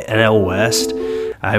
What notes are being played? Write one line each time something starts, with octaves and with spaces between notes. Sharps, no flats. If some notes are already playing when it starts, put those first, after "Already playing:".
Already playing: B4
E4 A4
B3
E4 A4
C4
F#4 A4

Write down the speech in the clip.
NL West. I